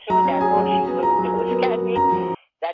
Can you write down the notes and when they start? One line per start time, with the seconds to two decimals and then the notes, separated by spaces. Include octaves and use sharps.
0.10 F#3 A#5
0.25 C#4
0.41 G#4 G#5
0.56 F#3
0.72 F#3
0.87 B3
1.03 F4 A#5
1.19 F#3
1.34 A#4
1.50 B3
1.65 F#4
1.81 F#3
1.96 F#2 A#5
2.12 F3